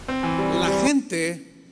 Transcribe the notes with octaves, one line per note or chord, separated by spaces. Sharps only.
C4
E3
G3
G3
G3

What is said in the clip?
la gente